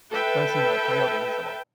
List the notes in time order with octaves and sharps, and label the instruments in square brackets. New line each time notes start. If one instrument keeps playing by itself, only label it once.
[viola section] A4 B4 E5 G5